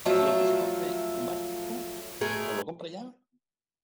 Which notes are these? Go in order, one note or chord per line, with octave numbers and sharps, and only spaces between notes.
F3 F#3 A3 F4 E5
G#3 A3 G#4 A#4